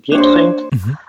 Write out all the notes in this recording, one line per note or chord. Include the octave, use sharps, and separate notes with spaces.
D4 C5 C#5